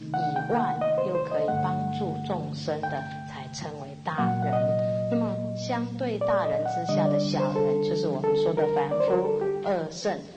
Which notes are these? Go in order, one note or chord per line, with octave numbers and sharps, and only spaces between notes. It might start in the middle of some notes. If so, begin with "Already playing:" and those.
Already playing: C3 D#3 A3 D#4
F#5
G5
F#5
D#5
C5
C5
D#5
G2 D3 A3 F#5
G5
A#2 F#3 A#3 F#5
F#5
D#5
D5
D#5
F#5
D3 G3 D4 D#5
D5
C5
A4
A4
A#4
D5
C5
A#4
A4
G4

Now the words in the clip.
以外，又可以帮助众生的，才称为大人。那么，相对大人之下的小人，就是我们说的凡夫、二圣，